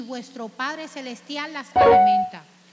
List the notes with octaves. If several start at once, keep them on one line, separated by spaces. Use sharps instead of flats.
F#5
C#5
A#4
F#5